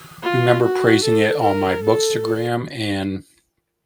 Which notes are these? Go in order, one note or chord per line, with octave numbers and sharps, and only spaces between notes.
F4
F#4
A4
A#4
A4